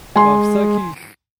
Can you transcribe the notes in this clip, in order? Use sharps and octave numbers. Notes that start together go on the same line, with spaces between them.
G#3 G#5 C6